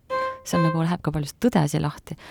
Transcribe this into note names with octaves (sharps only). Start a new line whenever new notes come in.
C5
C5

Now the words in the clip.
seal nagu läheb ka palju tõdesi lahti mm.